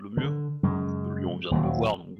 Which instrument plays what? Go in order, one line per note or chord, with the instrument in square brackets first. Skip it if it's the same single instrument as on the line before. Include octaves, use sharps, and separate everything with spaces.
[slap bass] D3
F#2 C#3 G#3
D#1 D#2 D3 F#3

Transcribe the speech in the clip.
le mieux. Lui, on vient de le voir, donc.